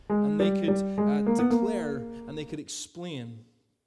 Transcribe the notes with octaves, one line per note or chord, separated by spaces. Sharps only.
G#3
G3
G3
G#3
A#3
B3
A#3